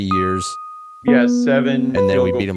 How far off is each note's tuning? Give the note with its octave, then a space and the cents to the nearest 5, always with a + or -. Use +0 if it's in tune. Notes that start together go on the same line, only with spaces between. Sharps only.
D#6 -5
B3 -25
B4 +10